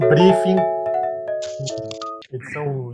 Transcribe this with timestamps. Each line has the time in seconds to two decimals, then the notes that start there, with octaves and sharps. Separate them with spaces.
0.01 F#4 A4 C#5 E5
0.20 A5
0.29 E5 G#5
0.57 E5 G#5
0.86 E5
0.94 F#5
1.03 E5
1.28 D#5
1.69 E4 A4 C#5 E5
2.02 D#6